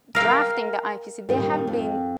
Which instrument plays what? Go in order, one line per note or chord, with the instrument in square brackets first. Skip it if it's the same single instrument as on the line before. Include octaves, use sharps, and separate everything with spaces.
[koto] A#4 F5 G5
[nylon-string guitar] A#2 D#3 G3
F2